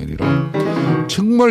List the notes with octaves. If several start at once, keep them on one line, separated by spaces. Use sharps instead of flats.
C#3 E3
D#3 G3
E3 G#3
C#3 E3
B2 D#3